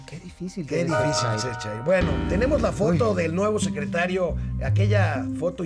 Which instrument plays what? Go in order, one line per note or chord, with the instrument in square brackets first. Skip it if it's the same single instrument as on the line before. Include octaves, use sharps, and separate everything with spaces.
[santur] A#4 D#5 F#5
E6
[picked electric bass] A#1 E2 G2
G2
G3
B1
G#2
C4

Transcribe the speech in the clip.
qué difícil. Qué difícil ser. Bueno, tenemos la foto del nuevo secretario, aquella foto